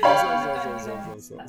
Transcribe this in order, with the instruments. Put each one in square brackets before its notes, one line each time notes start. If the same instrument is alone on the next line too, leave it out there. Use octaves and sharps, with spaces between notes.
[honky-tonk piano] G4 C#5 F5 G5 B5